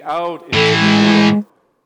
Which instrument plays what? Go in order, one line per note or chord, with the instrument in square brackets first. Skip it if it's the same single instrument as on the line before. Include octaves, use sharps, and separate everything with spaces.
[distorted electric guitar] A2 E3 [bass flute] A4
[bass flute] G#3